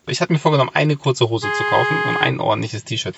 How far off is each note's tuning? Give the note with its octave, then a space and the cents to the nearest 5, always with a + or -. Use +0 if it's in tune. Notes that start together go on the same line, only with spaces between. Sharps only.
G#4 +0 C6 +0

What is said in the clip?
Ich hatte mir vorgenommen, eine kurze Hose zu kaufen und ein ordentliches T-Shirt.